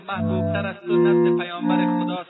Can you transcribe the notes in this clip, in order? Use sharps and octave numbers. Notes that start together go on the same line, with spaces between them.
G2 E3 A3
E3 A#3 F4
F3 A#3 D4